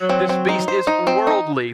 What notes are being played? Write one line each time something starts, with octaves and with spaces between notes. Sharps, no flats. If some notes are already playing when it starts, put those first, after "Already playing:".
Already playing: F#3
C4
C4
D#4
C5
D#4
C4
D#4